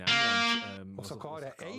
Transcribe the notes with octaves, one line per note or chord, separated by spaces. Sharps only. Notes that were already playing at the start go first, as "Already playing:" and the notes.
A#3